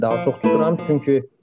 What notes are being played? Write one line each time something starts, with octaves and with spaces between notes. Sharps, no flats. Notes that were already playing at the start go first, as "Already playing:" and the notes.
F3
A3 E4 B4
F3